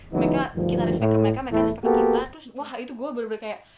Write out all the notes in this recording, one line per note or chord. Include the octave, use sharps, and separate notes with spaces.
C#2 E3 F#3 B3 D#4
D2 G2 D#3 F3
A2
E2 A2 A3 E4
A#3 B3 F#4 G4 A4 A#4